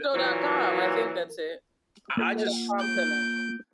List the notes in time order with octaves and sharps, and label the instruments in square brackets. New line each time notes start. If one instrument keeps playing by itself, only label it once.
[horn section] A#2 E3 F#3
[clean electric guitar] A#3 F4 F#5
[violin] G6 D7